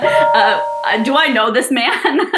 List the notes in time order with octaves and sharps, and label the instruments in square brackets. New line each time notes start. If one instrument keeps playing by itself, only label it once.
[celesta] D5 D#5 A#5 F6